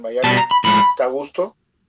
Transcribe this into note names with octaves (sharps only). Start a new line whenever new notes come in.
B2 G3 A5
A#5
B5
A2 F3 G#3 B5